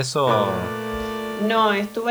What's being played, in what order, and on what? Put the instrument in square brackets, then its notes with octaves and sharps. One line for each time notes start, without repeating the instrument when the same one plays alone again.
[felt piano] A#2 B4 D6 [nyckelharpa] A3 D5